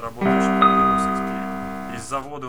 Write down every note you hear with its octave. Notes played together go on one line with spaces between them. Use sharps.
C2 G3
D#6